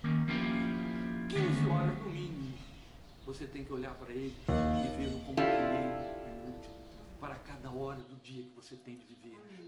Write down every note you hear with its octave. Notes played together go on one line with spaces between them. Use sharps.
D#3 A#3 C#4
F3 A#3 C#4 E4 F4 G4
D3 D#3 G#3 A3 B3 C#4
D#2
D4 E4 F4 G4 A4